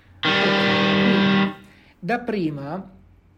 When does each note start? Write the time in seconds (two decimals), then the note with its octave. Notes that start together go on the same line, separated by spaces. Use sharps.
0.25 D#3 G3